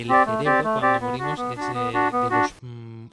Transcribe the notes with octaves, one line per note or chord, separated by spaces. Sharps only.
C4 G4 D5
A3
C4 G4 D5
A3
C4 G4 D5
B3
D4 F#4
B3
D4 F#4
B3
D4 F#4
B3
D4 F#4